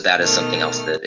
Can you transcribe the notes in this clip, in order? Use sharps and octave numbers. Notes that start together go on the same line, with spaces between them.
B2 D#3 A3 F6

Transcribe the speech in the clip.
that is something else that